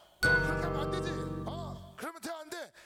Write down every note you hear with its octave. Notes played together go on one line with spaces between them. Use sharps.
F#1 D#3 E3 G4 F#6